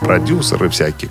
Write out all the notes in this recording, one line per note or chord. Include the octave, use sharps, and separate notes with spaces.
A#2 D#3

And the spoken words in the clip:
Продюсеры всякие,